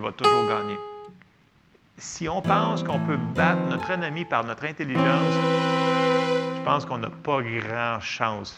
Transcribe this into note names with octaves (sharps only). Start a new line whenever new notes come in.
G#4
E3 G3 B3 C4 D5
A2 E3
D#3 F3 C4 B4
A4 G#5
E3 C4 C#4 B4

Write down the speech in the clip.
va toujours gagner si on pense qu'on peut battre notre ennemi par notre intelligence, je pense qu'on n'a pas grand chance.